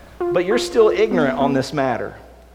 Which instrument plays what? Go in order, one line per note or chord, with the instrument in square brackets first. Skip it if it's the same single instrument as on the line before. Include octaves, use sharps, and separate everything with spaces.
[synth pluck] F4
F4
F4
B3
B3